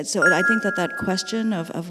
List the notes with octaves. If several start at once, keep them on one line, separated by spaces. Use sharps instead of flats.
F6 G#6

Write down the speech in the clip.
so I think that that question of, of